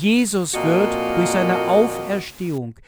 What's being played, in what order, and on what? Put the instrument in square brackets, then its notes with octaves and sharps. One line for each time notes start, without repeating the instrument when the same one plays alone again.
[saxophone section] F2 A#2 A#3 F#4 D#5